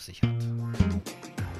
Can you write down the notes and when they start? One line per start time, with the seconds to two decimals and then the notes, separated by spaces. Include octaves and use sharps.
0.23 A#2 A#3
0.80 F2 G3 G#3